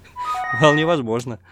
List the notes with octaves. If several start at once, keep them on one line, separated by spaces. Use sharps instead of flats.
B5
D#6
F#5
A#6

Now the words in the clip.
Вполне возможно.